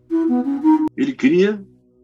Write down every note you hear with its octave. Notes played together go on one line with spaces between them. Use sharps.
E4
B3
C#4
D#4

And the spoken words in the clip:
Ele cria